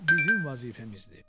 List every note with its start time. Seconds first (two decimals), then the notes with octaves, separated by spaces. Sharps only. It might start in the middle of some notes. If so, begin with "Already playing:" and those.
0.08 G6
0.18 D7
0.28 G6